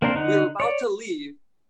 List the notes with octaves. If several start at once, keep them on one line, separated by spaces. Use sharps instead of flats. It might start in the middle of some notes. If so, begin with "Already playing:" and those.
A#3 C4 D4 A#4 C5
D3 D#4 F#5
C#5 D5